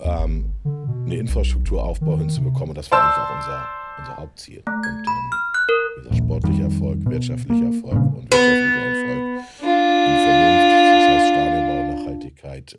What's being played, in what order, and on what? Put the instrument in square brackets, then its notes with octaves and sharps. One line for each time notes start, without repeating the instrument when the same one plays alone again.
[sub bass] D#2
G#1
D3
B2
B1
G#1
D#3
C3
[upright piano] C5 D5 A5 C6 E6
[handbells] A3
G#6
B5
F6
F#6
A#4
[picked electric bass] D#1 A#1
F2 D#3 G3
B2
A#3
G2 A#2 C#3
[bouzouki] B3
[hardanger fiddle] D4 F4